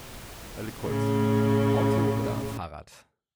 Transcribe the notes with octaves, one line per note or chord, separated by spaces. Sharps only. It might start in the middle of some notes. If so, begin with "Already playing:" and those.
A2 C#3